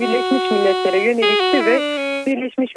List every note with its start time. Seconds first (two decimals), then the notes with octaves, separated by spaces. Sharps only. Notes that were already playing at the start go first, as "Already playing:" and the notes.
Already playing: F#4
1.22 G#4
1.40 F#4
1.60 E4
1.78 D4
1.98 C#4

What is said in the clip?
Birleşmiş Milletler'e yönelikti ve Birleşmiş